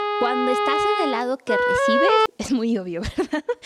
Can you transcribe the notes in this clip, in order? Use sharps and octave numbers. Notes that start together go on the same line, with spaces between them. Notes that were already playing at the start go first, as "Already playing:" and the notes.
Already playing: G#4
B4
C#5
A4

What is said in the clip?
cuando estás en el lado que recibes, es muy obvio, ¿verdad?